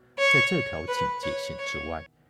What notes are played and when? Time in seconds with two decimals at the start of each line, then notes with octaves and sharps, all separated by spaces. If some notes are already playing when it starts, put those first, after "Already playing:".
0.18 C#5
0.88 B4
1.23 C#5
1.59 C#5